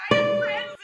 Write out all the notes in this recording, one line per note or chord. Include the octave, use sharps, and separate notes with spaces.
D5